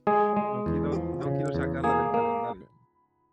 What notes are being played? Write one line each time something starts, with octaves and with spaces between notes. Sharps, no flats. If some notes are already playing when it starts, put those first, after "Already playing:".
G#3 G#4
G#3
E2
F3
C#3
E2
A#3 G#4
A#3